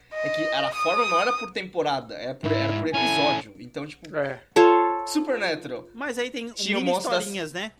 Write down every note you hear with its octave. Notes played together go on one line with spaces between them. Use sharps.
D#5
D#6
G#2 E4
C#4 E4 A4 G#5
F4 A4 C5 C#5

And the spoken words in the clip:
é que era, a fórmula não era por temporada, era por, era por episódio. Então, tipo, É. Supernatural. Mas aí tem Tinha o mini historinhas, né?